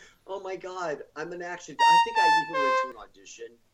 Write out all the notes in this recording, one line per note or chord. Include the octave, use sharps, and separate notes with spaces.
A#5
A5
C5